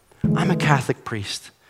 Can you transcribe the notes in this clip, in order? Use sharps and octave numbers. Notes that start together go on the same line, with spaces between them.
D3 E3 G#3 A3